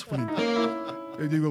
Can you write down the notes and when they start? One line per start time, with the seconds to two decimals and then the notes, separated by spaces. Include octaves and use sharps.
0.18 E4
0.28 D#4
0.39 A#3 C#4
0.56 E4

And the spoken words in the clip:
Flint. Eu digo,